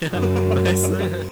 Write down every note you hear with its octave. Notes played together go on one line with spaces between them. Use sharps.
F#2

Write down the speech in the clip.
Ja, weißt du?